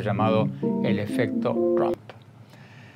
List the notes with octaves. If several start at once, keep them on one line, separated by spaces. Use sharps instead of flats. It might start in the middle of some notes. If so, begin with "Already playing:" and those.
Already playing: A#2
G3 C#4
C#3
G3 A#3 E4 A#4
G#3
C4 E4
A#3
F4 C5